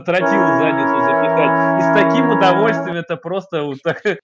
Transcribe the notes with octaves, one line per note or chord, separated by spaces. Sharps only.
E3 C#4 E4 A#4 C#5